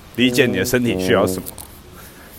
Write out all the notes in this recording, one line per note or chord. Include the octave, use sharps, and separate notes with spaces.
B2
F#2